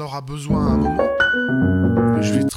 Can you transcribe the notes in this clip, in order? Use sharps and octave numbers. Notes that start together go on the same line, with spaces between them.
G1
D2
G5
C#5
F#6
B3
C3
F#2
A#2
A#2
G#2
C#3